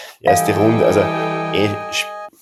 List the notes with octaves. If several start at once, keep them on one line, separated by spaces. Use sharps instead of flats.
E3 G3 A4 D#5 F5 G5 G#5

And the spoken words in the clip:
Erste Runde, also eh,